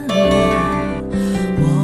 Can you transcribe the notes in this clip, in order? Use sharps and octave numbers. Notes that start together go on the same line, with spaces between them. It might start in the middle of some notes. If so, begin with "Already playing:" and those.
A3 D5
A3
C#3
D4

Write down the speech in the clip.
了。我